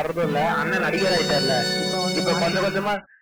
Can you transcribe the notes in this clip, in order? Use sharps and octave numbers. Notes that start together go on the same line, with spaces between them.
E3 G#3 A3 A4 B4 A6
D#3 F#3 G3 F#5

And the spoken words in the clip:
வர்றதும் இல்ல அண்ணன் நடிகர் ஆயிட்டார்ல. இப்ப வந்து இப்ப கொஞ்சம் கொஞ்சமா